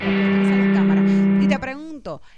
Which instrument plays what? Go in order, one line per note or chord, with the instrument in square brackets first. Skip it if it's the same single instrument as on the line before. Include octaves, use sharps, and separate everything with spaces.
[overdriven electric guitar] E3 G3